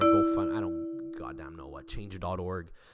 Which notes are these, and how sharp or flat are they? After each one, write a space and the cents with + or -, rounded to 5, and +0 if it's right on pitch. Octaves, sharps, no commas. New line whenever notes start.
E4 +0 D5 +0